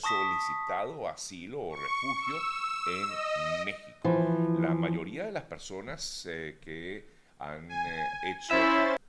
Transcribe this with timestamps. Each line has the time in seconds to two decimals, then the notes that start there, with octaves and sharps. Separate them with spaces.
0.04 A5 C#6 D#6 A#6 B6
1.69 C#6
2.21 E6
3.08 D#5
4.04 E3 F3
7.69 G#5
8.51 C#4 E4 C5 E5 A6